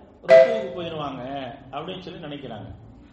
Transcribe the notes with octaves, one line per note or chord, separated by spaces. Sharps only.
C5 E5